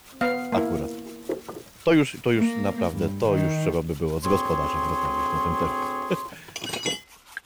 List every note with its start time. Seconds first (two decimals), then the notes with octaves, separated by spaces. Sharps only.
0.21 B3 F5
0.52 A#3 E4
2.37 A#3
2.93 G2
3.28 D#3
4.24 D2 C4 G#4 C#5 C6